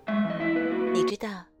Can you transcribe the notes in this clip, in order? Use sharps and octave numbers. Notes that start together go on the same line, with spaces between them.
G#3 E5
E2
D#5
E4 E5
A#3 B4
A#3 F#4
A#3 F#4